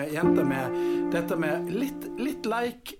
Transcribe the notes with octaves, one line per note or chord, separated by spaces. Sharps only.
F3 D4